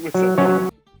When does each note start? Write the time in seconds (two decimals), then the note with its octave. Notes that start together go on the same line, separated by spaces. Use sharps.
0.14 F#3
0.38 F#3 C#4 C#5